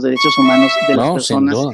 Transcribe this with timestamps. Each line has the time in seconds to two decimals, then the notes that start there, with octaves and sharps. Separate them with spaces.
0.17 C#6
0.46 E5